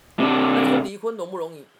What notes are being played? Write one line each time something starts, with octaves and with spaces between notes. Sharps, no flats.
C3 D4